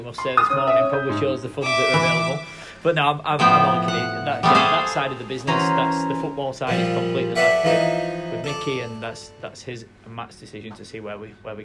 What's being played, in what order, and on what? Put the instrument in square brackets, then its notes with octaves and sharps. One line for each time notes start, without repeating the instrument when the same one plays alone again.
[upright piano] C6
D#6
C#4
E5
C#4
G6
G#2
[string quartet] E5 D6
[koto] E3
A2 F3 B3 G5
F#5
G3 A3 B3 C4
G#4 A4 C5 F5
[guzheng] E3 C#4 F#4 A#4 C5 A#5
[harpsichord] A#2 F3 G3
A4 B4 D5 E5 F#5 G5
E3 F3 D#4
A4 D5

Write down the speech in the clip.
must say this morning, probably shows the funds that are available. But no, I'm, I'm, I'm only kidding. That again, that side of the business, that's the football side, is completely left with with Mickey, and that's that's his and Matt's decision to see where we where we